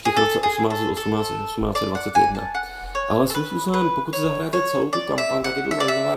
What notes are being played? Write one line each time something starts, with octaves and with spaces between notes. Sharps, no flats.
G#4
A4
G#4
A4
A4
D5
F#5
G#5
A5
F#5
C#5
A4
B4
B4
C#5
C#5
D5
E5
F#5
E5
D5
E5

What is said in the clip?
v těch roce 1818 až 1821. Ale svým způsobem, pokud si zahrajete celou tu kampaň, tak je to zajímavé,